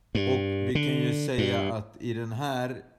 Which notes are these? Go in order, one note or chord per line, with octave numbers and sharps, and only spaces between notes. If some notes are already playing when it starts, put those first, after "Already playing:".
G2
D3
G2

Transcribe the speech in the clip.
Och vi kan ju säga att i den här